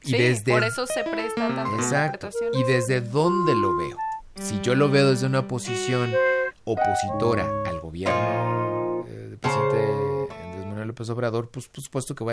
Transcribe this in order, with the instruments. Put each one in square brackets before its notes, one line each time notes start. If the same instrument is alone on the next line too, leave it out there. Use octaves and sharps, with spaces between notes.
[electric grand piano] F6
D#5
E4
A4
A#3
C3
C6
B2
G5
[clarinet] A#4
C5
G3
F4
A5
[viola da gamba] G3
F#4
[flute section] C5
[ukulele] D#5 G5 [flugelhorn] F#5
[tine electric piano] C#2 G#2 [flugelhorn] C#5
[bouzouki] A#2 F3 D#4 F4
C#3 C5 A5
A3